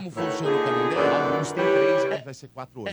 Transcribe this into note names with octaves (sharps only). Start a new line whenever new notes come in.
D#3 A3 E4 F#4 B4 C#5
A#2 D3 D#4 G#4
F#2 A#2 D3 D#3 B4 D5
E3 G3 G4 B4 C#5